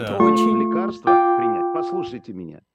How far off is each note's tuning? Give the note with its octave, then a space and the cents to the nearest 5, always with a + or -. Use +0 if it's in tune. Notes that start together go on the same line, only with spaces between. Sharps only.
A3 +0 F4 +0 C#6 -35
F4 +0 G5 +0 D6 +0